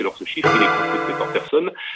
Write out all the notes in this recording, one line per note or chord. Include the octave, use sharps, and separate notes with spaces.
D3 E3 B4 F5 D6